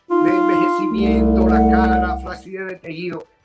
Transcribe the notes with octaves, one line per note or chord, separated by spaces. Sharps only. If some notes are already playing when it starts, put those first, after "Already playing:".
D#4 F4
C2 A3
F#5